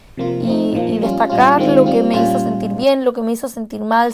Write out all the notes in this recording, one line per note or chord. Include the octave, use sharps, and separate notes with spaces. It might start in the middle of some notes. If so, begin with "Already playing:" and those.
C3 F3 A#3 F4
F3 C4 D#4
A#2 F3 A#3
G3 C#4 F4
A#2 G3 C#4 F4
D#3 G#3 C4 F4
G3 C4 F4
A#2 G3 C#4 F4